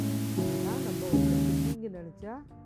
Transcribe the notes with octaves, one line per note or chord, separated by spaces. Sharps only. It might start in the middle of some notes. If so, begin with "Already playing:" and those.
Already playing: A2 G#3 C#4
C#3 F#3 C#4 E4
D#2 C#3 G#3 C#4